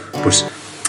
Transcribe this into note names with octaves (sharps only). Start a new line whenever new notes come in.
F#2 D3 G3 F#4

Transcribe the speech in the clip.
Pues